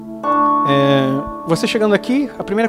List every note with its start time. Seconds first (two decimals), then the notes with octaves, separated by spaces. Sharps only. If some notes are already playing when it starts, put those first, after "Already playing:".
0.23 D4 C#6